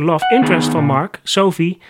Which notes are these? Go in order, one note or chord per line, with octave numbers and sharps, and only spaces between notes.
F#5
D#3 B3 D#4 G#4
A#2